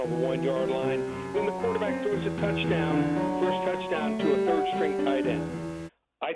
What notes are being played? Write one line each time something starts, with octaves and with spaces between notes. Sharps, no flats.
E3
E3
G3
C3
F#2
F#3
F#2
C4
E2
E2
E2
D3
F#3
F#3
F#3
A3
G3
F#4
G3
D4
E2
E2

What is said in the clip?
on the one yard line. Then the quarterback throws a touchdown, first touchdown to a third string tight end. I